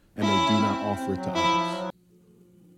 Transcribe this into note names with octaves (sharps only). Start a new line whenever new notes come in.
C#4 E4
C4
C4
F#3
F3 E4
F#3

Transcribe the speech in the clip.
and they do not offer it to others.